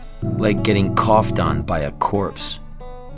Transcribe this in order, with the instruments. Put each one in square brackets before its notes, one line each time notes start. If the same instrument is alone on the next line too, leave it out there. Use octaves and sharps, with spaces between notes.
[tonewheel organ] G#2 B2 F#3 E4